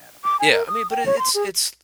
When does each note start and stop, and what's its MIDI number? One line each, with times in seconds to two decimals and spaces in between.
0.24 0.37 86
0.40 0.51 80
0.52 0.63 70
0.68 0.87 87
0.90 1.03 79
1.06 1.18 73
1.19 1.30 84
1.34 1.44 68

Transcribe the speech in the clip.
Adam. yeah, I mean, but it, it's it's